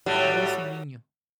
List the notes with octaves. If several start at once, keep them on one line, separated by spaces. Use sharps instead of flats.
A2 F#3 G3